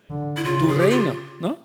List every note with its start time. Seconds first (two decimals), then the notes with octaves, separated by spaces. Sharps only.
0.10 D3
0.37 E4
0.44 C#3 F4
0.68 G#4
0.79 G4
0.90 F4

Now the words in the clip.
tu reino, ¿no?